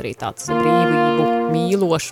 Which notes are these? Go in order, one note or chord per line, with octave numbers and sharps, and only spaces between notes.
A#3 F4